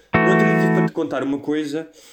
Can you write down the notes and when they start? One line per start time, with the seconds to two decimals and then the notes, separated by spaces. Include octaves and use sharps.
0.14 E3 A3 F#4